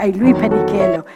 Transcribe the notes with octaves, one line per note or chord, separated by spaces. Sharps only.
E2 D#3 F#3
F#4 A4
C#5 E5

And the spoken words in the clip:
Et lui, il paniquait, là.